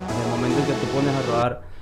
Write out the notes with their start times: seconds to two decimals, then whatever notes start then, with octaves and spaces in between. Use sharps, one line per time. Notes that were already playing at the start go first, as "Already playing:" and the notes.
Already playing: E2 B2 F#3
0.08 E4 G#4
0.50 G#2 E3 F#4 A4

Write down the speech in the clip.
desde el momento en que tú pones a rodar